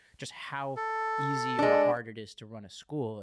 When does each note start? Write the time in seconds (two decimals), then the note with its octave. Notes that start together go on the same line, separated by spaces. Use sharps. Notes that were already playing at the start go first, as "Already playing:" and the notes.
0.76 A4
1.59 G#3 D4